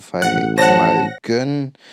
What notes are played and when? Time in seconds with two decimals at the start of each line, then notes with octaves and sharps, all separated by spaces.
0.22 A1 F#5
0.58 C5 C#5 F#5 A5 A#6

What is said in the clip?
Fall mal gönnen.